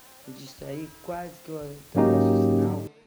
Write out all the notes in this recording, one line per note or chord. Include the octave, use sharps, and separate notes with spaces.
G#2 F#3 A#3 C#4 D#4 G4